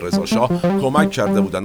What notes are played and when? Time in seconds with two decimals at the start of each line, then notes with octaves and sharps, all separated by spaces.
0.13 G3
0.32 A3
0.50 F3
0.64 F3
0.70 G3
0.98 G3
1.26 G3